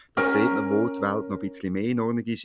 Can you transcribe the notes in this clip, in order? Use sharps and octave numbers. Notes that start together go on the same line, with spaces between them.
C#4 A#4 G#5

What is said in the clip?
Da sieht man, wo die Welt noch ein bisschen mehr in Ordnung ist.